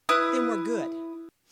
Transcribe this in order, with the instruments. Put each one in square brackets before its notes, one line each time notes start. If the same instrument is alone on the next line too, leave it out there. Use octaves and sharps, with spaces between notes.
[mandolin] E4 B4 D#6 F#6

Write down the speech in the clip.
then we're good.